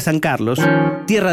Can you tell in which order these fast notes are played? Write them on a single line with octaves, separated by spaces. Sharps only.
D#3 F3 C#4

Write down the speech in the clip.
San Carlos, tierra